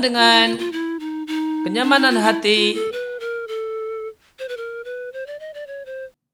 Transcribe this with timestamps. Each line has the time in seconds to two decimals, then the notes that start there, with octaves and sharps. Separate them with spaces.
0.17 F4
0.31 E4
0.45 F4
0.59 F4
0.72 E4
1.00 D#4
1.27 D#4
1.82 D4
1.96 D#4
2.10 F4
2.23 E4
2.55 F4
2.74 A4
2.92 B4
3.20 A#4
3.48 A4
4.39 C5
4.49 B4
4.57 A#4
4.84 B4
5.13 C5
5.27 D5
5.40 D#5
5.54 D5
5.67 C#5
5.86 C5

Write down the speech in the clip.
dengan kenyamanan hati